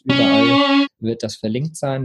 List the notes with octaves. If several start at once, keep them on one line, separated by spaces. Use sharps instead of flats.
C#4